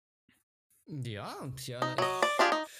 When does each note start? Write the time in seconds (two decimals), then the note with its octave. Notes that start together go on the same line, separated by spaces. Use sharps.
1.82 D#4
1.98 F#3 D#5
2.23 D5
2.39 D4 F4 G4 G#4
2.52 D#4